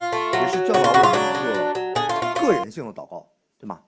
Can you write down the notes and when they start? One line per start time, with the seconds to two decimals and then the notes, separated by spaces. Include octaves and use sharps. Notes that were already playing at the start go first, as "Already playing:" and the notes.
Already playing: F4
0.12 A3
0.33 F#3
0.53 F#3
0.74 C#3 F#4
0.84 F4
0.94 C#3 F#4
1.03 F4
1.13 F#3 D4
1.35 F#3
1.54 F#3
1.75 F#3
1.95 D3 G#4
2.09 F4
2.16 A3
2.22 F4
2.35 C#4 F4